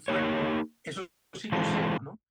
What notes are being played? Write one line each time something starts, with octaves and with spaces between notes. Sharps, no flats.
A#3 D#4 G4 A#4 C#5
E3 G#3 C4 F4 A4